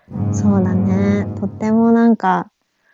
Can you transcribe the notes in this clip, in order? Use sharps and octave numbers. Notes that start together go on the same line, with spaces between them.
F#1 G#2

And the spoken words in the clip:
そうだね、とってもなんか、